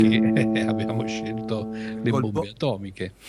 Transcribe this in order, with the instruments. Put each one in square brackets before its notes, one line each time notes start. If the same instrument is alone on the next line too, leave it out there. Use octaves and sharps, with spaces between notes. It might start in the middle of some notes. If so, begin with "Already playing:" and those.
Already playing: [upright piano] A2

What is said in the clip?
perché abbiamo scelto le Col bombe bo- atomiche.